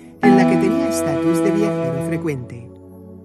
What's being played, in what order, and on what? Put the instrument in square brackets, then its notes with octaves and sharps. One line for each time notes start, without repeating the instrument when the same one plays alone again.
[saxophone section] E3 [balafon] B3